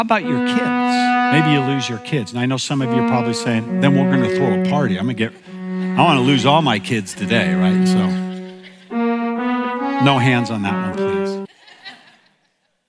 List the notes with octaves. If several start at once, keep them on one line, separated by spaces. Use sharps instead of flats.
B3
A#3
F#3
F#3
F#3
A#3
B3
C#4
F#3
G3